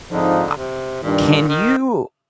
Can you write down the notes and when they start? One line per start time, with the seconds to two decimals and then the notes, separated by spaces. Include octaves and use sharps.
0.11 G#2 D3 F3 C4 D#4
0.57 C3
1.03 G2 A#2 D#3 G3 D4
1.48 D#3